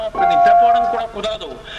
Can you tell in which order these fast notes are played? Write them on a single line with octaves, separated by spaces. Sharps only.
C#6 G5 F5